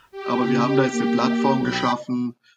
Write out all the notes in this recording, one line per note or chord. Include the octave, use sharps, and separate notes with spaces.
G4
C#3
A#3
B1 G5 B5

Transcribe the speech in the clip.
aber wir haben da jetzt eine Plattform geschaffen.